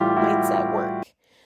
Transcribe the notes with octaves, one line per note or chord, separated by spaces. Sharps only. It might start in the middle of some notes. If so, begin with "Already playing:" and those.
Already playing: A2 E3 G3 F4 G4
E4 F#4